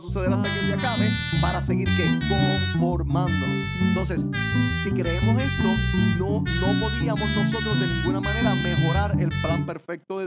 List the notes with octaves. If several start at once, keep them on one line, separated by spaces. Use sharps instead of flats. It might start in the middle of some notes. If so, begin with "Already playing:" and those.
B1
A2 G3 B3
G1 E4
F#2 D3 G3
A1 D4
A2 F#3 B3
E1
D2 C#3 E3
C#2
B2 F#3
F#2 G4
E3 B3
D2 F#4
C#3 G3 D4
F#2
E3 B3
C#2
C#3 E3
F#2 A4
C#3 G3
G1
G2 F#3 A3
C#2
C#3 G3 D4
A1 G4
A2 E3 B3
E2
B2 G3
B1 A4
A2 G3
F#1 G4
E2 B2 A3
B1
A2 F#3
G1
F#2 D3
B1 F#4
B2 F#3 C#4
C#2
C#3 E3
D2 E4
C#3 E3 A3
D2 F#4
C#3 E3 B3
B1
B2 G3 D4
C#2 G4
C#3 G3 B3
D2
C#3 E3
E2
D3 G3 D4
F#1 A4
F#2 D3